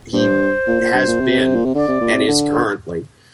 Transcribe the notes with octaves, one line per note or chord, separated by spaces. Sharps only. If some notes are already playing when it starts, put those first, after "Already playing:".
G2 C5
A#2
A#2
G2
A#2
C3
A#2
C3
D3 D5
C3
A#2
C3
D3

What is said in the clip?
he has been and is currently.